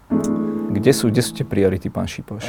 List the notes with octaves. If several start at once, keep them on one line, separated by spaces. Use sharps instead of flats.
E3 G#3 A3 D4